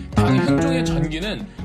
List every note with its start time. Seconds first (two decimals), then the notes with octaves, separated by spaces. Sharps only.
0.17 G#2
0.28 C3
0.38 F3
0.48 C#3
0.58 E3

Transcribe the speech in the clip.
당현종의 전기는